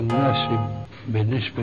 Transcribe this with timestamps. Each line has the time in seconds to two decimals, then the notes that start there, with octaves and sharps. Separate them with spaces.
0.10 A#2 D3 G#4 C5 F5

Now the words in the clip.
مناسب بالنسبة